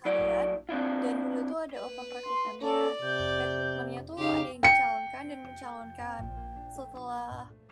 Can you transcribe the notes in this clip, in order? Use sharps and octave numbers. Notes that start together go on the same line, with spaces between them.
F#3 E4 D5
C4 D4 E4 F4
B4
C6
C#4 A4 D5
C3 G6
C#3 D#4 G4 F5
G5 C#7